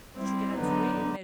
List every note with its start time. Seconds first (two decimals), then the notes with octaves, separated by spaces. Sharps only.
0.13 G3 C4 E4
0.56 D3 F#3 B3 D#4